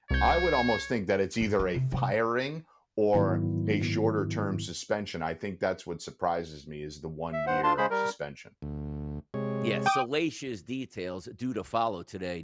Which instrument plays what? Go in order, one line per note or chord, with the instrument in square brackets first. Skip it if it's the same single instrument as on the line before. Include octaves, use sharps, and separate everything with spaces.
[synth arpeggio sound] C2 G6 [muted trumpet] C#5
[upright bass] F#2
F#3
C3
C3
[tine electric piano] G#2 D#3 F#3 B3 E4
[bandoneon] E5
G2 C5 F#5
D4 F4 A5 C6
C#3 G#3 G#4 C5 B5
G3 A#4
[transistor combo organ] D2
C3 G#3 C#5
[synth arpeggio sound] G5 D6 D#6